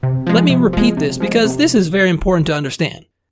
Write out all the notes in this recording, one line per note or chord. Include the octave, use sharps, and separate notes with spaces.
C3
F3 G#3
C3
F3 G#3
C3
F3 G#3
C3